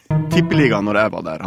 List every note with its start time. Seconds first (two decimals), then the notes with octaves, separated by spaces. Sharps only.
0.11 D#3
0.32 E3
0.53 D#3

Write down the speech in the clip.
Tippeligaen når jeg var der.